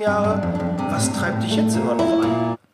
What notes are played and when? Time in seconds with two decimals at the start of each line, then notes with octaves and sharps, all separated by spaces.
0.07 G2 C3
0.24 G2
0.30 D4
0.43 F2
0.55 F2 D4
0.78 G2 C3
0.96 A2
1.02 C3
1.15 G2
1.26 G3
1.32 A2
1.51 A3
1.74 A#2
1.99 E4
2.22 A#2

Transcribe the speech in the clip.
Jahre. Was treibt dich jetzt immer noch an?